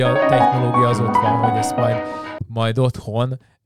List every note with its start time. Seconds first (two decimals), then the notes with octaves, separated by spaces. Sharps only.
0.05 D#4 C#5
0.16 C#5
0.22 C#3 D#5
0.32 F#5
0.40 B3 G#5
0.57 D#4
0.74 B3 C#6
0.92 G#2
1.08 B3
1.15 B5
1.25 F#2 G#5
1.43 B3 F#5
1.60 D#4
1.78 B3 D#5
1.95 D#4
2.12 D#4